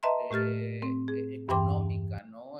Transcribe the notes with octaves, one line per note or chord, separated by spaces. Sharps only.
B4 D#5 E5 A5 A#5 C6
A2 A3 G4 F6 A6
C4
G#4
E2 G2 E3 G5 C6 D6